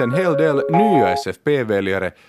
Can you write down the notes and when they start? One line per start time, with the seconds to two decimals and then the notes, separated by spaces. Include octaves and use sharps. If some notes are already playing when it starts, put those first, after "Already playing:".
Already playing: C#6 F6
0.13 C#5
0.34 C#5
0.54 G#4
0.74 G#4 F5 G#5
0.94 G#4 F5 G#5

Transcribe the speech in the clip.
en hel del nya SFP-väljare